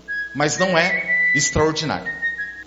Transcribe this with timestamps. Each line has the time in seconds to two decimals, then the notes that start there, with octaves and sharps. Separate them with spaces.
0.08 G#6
0.58 A#6
0.82 C#7
0.90 B6
0.97 C#7
1.07 B6
2.06 A#6
2.22 A#6
2.38 G#6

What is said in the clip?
mas não é extraordinário.